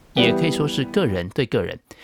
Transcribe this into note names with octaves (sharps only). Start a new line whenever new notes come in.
E3 G3 B3 G4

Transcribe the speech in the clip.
也可以说是个人对个人，